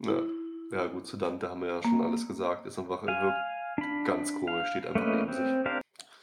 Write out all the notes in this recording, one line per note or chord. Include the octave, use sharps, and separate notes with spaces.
E4
A#3
F5 G#5
D4 B5
F5
A3 A#3 C#4 B4 D#5
C4
D4 G4 A#4 C5 F5